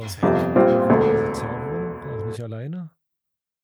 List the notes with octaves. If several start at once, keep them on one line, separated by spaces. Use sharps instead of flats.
G1 F2 C3 G3
A#1 A#2 G3 C4 F4
E1 D2 D3